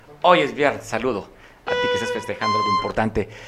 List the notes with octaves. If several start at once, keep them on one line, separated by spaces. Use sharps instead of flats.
B4
C6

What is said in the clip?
Hoy es viernes, saludo a ti que estás festejando algo importante.